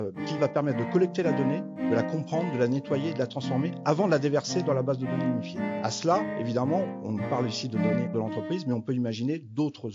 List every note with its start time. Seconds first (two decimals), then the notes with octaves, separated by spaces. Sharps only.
0.15 D#3 G#3 D4
0.69 D3 F3 A#3
1.23 D#3 G3 C4 D#4
1.77 F3 C4 D#4
2.31 D3 G3 A#3 D4
2.85 A#2 G#3 D4
3.40 C3 F3 A#3 D4
3.94 D#3 G3 A#3
4.48 C3 F3 A#3
5.02 F3 C4 D#4
5.55 A#2 G#3 D4
6.10 D3 G#3 D#4
6.64 A#2 G3 C4
7.17 A#2 G#3 D4
7.72 F3 G#3 D4
8.26 D#4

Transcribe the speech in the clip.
hub, qui va permettre de collecter la donnée, de la comprendre, de la nettoyer, de la transformer avant de la déverser dans la base de données unifiée. À cela, évidemment, on parle ici de données de l'entreprise, mais on peut imaginer d'autres